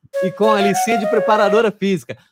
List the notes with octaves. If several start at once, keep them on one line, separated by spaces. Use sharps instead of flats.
C#5
C#5
F5
F#5
F5
D#5
C#5
D#5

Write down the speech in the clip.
e com a licença de preparadora física.